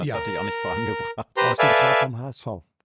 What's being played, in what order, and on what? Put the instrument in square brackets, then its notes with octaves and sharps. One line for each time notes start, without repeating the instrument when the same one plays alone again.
[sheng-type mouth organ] A#4
G4 B4 C5 A#5 C6
A4 B4 D5 E5 F5 G#5